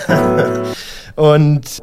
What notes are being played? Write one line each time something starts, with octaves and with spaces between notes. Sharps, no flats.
A2 F#3 B3 E4